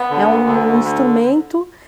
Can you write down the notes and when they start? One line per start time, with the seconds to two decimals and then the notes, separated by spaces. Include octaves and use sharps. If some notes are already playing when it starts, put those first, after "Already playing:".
Already playing: B3
0.10 D3
0.28 D2
0.47 D3
0.66 D2
0.85 D3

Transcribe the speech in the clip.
é um instrumento